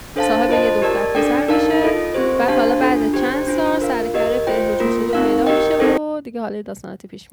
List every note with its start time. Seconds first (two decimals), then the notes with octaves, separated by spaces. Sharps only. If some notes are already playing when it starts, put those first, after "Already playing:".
0.16 D4 A4 C5 F5 A5
0.49 F4 C5 D#5 A5
0.82 G4 A#4 D5 A5
1.15 D4 A4 D5 G5
1.48 D#4 A#4 F5 A5
1.81 F4 A4 D#5
2.14 C4 G4 C5
2.48 D4 G4 C5 F5 A5
2.81 D4 F4 A4
3.14 G4 C5 G5
3.47 D4 F4 C5
3.80 F4 A#4 F5
4.14 G4 A#4 D#5
4.47 F4 C5 G5
4.80 A#3 F4 A#4
5.13 C4 D#4 A#4 F5
5.47 G4 A#4 D#5 G5
5.79 C4 D#4 A4 C5 G5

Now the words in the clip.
صاحب یه دختر پسر میشه بعد حالا بعد چند سال سرکره بهروز وثوقی پیدا میشه و دیگه حالا داستاناتی پیش